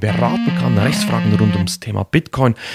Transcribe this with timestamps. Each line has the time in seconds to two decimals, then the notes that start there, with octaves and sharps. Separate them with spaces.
0.09 F3
0.28 A#3
0.48 F3
0.80 A#3
0.93 G#3
1.07 F3